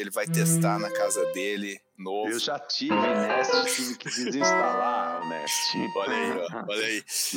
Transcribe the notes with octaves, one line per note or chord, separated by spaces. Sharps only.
E3
C5
G#2 G#3 C5 A#5
A4 B4 C#5 D5 E5
G4 C5 C#5 G5 G#5
C4 A#4 B4
F#3 E4 E5
B3 D5
A#5
A#3 B5